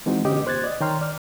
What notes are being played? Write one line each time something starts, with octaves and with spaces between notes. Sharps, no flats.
E3 G#3 C4 D#4 F#4
D3 C#4 G4 D#5 D6
C5 F#6 G#6 A6
D5 D#5
D#3 C#5 G5 A#5 C6 F6
D5 F6